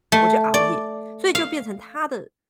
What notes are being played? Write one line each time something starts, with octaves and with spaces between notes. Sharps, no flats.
A3
D5
F5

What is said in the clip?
我就熬夜，所以就变成他的。